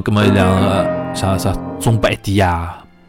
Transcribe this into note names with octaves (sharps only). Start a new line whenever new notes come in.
F1 B2
A#3
F2 F3 B3
D#4
F1
F2 F3
F#1